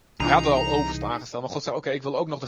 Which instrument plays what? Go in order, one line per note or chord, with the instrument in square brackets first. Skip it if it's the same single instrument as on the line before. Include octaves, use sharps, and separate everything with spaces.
[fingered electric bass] C2 E3 [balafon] D4 F4 [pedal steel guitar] D#4 G#4 [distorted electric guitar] A#5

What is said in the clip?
hij had er al overst aangesteld, maar God zegt, oké, ik wil ook nog de